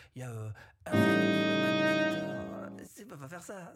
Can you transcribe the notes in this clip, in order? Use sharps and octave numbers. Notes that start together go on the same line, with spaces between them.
A1 A2 G3 D#4